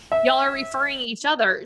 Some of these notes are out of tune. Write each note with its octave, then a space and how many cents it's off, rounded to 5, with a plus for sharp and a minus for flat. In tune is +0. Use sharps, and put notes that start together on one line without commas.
E5 -20